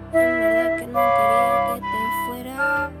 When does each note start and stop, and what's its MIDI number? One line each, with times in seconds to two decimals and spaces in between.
0.12 0.78 64
0.12 0.78 76
0.94 1.71 73
0.94 1.71 77
0.94 1.71 83
0.94 1.71 86
1.80 2.29 83
2.58 2.83 73
2.58 2.83 81
2.58 2.83 89